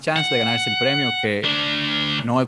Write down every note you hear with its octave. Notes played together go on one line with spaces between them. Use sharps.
F#5
D2 D4